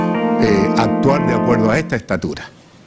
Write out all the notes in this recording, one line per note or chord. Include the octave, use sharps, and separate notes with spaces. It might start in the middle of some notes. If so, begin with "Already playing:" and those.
Already playing: F3 A3 D#4
A#3 A#4
F3 A3 D#4
F3 A3 D#4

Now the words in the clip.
eh, actuar de acuerdo a esta estatura,